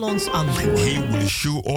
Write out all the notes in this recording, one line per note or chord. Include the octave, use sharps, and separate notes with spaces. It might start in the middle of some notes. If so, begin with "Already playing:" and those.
G4
C5
F3
G#3
F2
C#4
D4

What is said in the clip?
ons antwoorden. He will show